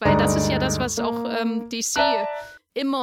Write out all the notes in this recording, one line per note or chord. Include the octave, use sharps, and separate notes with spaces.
D2 G2 G#3 D#4 D5 A#5
A#3
D5 E5 A5 A#5 F#6